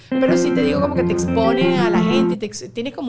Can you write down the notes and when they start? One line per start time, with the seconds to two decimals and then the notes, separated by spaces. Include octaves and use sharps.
0.12 C4
0.28 F3
0.45 C4
0.62 F2
0.78 F2
0.96 F3
1.11 F2
1.28 C4
1.44 G4
1.61 F3
1.78 F3
1.94 A3
2.10 F3